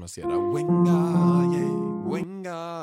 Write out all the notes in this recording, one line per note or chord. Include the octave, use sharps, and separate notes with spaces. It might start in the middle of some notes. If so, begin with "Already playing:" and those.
F4
F3
F3
G#3
F#3